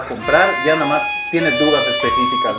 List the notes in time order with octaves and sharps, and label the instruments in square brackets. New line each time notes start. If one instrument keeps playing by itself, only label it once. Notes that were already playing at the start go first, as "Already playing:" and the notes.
[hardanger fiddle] F4
G#5
D5
C#6